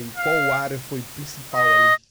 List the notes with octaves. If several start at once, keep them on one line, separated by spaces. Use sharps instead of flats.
F5
D#5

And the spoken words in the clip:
E qual área foi principal ali?